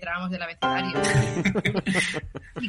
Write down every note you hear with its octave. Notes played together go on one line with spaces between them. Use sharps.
C3 C5 G5 F6 G7
D3 G#3 D4 G4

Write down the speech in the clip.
trabamos del abecedario, ¿no?